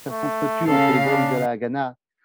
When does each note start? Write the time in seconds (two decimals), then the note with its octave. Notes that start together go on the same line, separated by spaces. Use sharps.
0.11 A3
0.66 C#3 A4 F5
1.05 D4